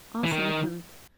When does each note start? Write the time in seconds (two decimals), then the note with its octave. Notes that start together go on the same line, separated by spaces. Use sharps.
0.24 E3
0.32 D#3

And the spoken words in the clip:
Al sana kanıt.